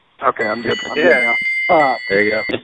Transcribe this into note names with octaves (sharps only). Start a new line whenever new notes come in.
B6
F#7
C7
C7
B6
B6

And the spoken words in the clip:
Okay, I'm good. I'm Yeah. good now. Uh, There you go.